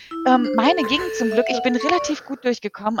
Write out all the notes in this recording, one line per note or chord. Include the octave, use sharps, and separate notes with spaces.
E4
D4
C5
A4
C6
A4
A4
E5
F#5
A4
C#6
D5